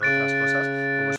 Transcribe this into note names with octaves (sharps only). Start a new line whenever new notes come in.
C#3 F#6 A6 D7